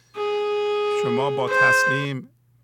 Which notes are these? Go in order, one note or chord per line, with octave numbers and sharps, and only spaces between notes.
G#4
C5